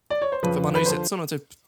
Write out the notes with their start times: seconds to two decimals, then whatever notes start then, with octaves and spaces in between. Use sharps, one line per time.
0.10 D5
0.22 C#5
0.32 C5
0.43 F2 C#3 F3 B4
0.75 B4
0.86 D3 F3 C5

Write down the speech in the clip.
För man har ju sett sådana typ,